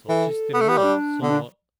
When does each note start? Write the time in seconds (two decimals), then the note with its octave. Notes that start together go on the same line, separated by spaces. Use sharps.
0.08 E3 A4
0.53 B3 A4
0.61 A3
0.68 B3 G4
0.77 G3
0.84 D4
1.22 D3 B3
1.30 D4